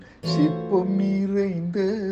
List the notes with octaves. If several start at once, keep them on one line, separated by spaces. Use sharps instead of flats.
E3 A3 F4 F#4 C5 C#5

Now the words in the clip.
சிற்பம் நிறைந்த